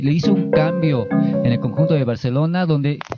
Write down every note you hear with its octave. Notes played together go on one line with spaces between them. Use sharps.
D3 F3 G#3 C#4 A#4
C5
B4
D3 F3 G#3 C#4
C#5
C#5